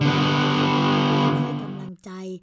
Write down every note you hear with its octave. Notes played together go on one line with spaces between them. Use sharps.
D3 B3